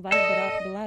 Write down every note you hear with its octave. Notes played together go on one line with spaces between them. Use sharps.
A4 D5 D#5